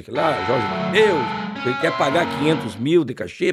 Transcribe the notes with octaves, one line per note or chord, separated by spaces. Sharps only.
F#4 A4
F#3 A3
G#3 A4
C#4
E5 C6
A#3 C#4